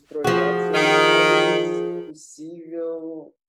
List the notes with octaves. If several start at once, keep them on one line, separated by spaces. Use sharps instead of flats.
F3 F#4 G#4
D#3